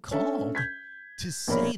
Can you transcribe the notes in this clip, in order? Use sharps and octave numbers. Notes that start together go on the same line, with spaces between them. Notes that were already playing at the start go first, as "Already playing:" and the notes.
C#4 D4 A4 E5
G6 G#6 B6
A#1 B2 A#3 A#4 C#5 B5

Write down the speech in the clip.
called to say